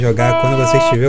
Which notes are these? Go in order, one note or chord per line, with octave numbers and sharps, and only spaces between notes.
E4
E4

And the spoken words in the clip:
jogar quando você estiver